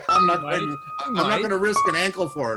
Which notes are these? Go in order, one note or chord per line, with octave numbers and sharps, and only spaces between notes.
E6
D#6
C#6
D6